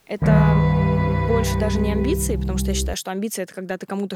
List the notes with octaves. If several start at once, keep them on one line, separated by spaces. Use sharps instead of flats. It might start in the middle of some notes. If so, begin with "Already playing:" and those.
C2 G2 D#3 F#3 A3 B4